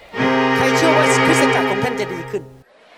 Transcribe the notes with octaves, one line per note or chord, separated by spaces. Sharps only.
C3 G#4 A#4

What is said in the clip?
ใครเชื่อว่าคริสตจักรของท่านจะดีขึ้น